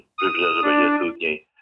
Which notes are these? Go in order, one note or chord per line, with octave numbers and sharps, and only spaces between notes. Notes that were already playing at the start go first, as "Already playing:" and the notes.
D#6
D4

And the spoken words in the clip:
wybrzeże będzie trudniej